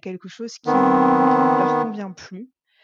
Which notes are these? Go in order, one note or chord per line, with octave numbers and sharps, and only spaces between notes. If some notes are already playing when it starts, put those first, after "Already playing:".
D#3 B3 C4